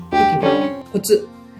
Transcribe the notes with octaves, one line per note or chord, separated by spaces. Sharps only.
D2 G4
D3 G3 C#4